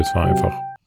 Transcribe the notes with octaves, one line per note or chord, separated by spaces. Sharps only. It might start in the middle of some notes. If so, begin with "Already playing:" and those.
Already playing: G5
C3 F#3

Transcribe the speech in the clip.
Es war einfach